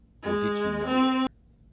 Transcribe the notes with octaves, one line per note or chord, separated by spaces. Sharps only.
G#3
C4